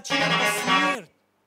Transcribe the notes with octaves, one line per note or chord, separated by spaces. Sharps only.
A#3 C#4
E3 G#3
F#3 A#3
G#3 B3
B3
F#3 A#3